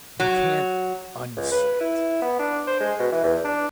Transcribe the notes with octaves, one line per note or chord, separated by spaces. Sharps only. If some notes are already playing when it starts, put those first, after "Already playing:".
F#3
C#2
B4
E4
B3
D4
C5
G#3
B2
E3
E2
D4